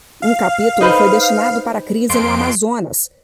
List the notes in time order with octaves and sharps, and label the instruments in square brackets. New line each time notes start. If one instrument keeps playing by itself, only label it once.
[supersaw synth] F5
[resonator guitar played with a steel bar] D#4 B4 C5
[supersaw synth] F2 C6 D7